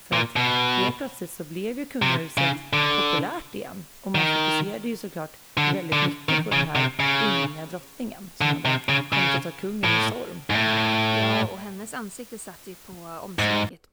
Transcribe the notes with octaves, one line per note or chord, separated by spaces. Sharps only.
A#2
B2
C3
C#3
D3
D#3
D3
D3
D#3
C#3
C3
C#3
D3
C3
C#3
C#3
A2
G#2
A2
G#2